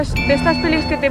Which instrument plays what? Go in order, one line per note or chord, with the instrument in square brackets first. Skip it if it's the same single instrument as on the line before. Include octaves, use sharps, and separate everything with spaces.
[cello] E2 F#5 [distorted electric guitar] A5 [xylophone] D7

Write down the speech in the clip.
es de estas pelis que te